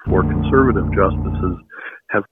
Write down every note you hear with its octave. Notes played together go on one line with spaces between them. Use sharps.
A#1 F2 D3 A3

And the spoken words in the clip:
four conservative justices, have